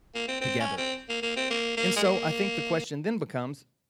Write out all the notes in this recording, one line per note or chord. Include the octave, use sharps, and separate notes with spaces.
A#3
C4
C4
C#4
C4
A#3
A#3
C4
A#3
A#3
G#3
A#3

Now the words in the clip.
together. And so I think the question then becomes